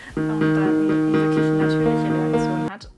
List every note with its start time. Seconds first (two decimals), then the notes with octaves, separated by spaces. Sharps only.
0.17 D#3
0.41 D#3
0.66 D#3
0.89 D#3
1.14 D#3
1.37 D#3
1.61 D#3
1.86 A#3
2.10 D#3
2.33 A#3